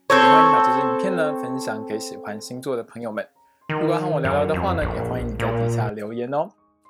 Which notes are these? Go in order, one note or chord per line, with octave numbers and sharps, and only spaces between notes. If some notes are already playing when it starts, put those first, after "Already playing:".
C4 A4 C#5
D#3
F#2
F2
A#1
A#2